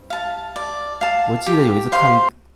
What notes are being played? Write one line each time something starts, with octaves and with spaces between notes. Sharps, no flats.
F5 A5
D5
F5 A5
G4
C5 F5 C6